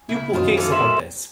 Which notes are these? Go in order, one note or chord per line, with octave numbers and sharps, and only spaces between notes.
C#3 E4
F#2 D#3 F4 C5
A#3 C#4 A4
G#3 E5 C6 E7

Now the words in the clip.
E o porquê isso acontece?